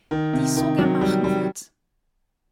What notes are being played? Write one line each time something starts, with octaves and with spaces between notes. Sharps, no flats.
D#3
C3
D#3
F#3
G3
G3